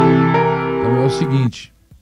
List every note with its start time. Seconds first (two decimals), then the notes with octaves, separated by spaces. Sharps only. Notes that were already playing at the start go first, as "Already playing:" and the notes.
Already playing: C3 E3 A4
0.34 A#4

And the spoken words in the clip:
Então é o seguinte: